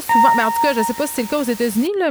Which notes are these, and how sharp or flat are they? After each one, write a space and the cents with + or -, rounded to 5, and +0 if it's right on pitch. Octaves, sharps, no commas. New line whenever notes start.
A#5 -10